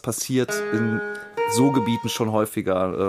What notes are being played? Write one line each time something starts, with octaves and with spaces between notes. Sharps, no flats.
G#3
A#4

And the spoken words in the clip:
passiert in so Gebieten schon häufiger,